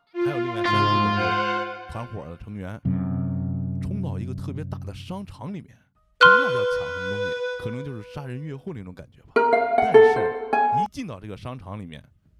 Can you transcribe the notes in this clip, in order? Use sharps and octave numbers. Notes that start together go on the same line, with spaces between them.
F4
G#2 F4
C5 F#5
F#2 C3
B4 C6 F6 F#6
A#4
F5
F#5
A4
C5
G#5